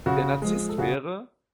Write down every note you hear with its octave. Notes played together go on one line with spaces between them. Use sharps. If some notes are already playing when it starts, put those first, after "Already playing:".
C#3 F#4
F3 G#3
A4
C#3 F#4 G#4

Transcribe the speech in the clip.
der Narzisst wäre,